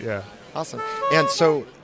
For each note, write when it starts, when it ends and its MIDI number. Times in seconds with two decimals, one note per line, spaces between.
0.77 1.00 69
1.01 1.31 73
1.39 1.51 68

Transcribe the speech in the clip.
Yeah. Awesome. And so